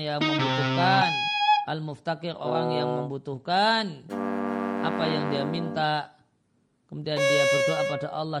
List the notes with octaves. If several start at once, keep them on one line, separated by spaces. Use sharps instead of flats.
D#4
C3
G#5
B2
G2 A#3
C#5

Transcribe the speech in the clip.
yang membutuhkan, al-muftakir orang yang membutuhkan apa yang dia minta. Kemudian dia berdoa pada Allah